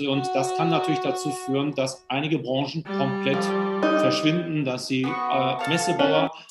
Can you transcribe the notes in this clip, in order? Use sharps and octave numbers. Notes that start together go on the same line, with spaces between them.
F#4
G3
F3
D#4
B3 F#4 C#6
A4 F5 A5
C#4 F#5